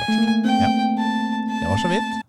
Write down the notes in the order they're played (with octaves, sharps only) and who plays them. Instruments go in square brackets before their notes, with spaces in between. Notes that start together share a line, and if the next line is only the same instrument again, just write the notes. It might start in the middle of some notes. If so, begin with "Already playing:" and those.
Already playing: [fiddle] G#5
[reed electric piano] A3
A#3
[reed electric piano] C4 [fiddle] G5
[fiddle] A5
A5